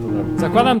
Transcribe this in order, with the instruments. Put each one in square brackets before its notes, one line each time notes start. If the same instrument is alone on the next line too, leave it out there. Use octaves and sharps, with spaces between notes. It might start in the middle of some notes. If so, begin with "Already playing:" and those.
Already playing: [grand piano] A#2
[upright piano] D#3
D#3
F3
G#3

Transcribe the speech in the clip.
to zrobił. Zakładam